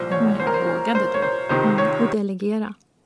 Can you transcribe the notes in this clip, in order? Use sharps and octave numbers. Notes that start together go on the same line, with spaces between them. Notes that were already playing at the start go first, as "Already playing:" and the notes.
Already playing: C2 A#2 F3 C5
C#5
C5
A#4
C5
C5
C5
C#5
C5
C#2 C3 D#3 C5
C#5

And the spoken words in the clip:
än vad Mm. jag vågade då. Mm. Och delegera.